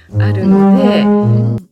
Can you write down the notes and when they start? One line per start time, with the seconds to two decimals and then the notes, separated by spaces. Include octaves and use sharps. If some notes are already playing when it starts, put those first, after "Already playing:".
0.13 G#2
0.44 G3
0.81 G#3
1.22 A#2